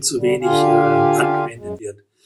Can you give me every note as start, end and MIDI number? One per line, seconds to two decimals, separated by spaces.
0.16 0.35 50
0.16 0.35 55
0.43 1.45 50
0.43 1.45 65
0.43 1.45 67
0.43 1.45 77
0.43 1.45 80
1.58 1.74 42
1.58 1.74 56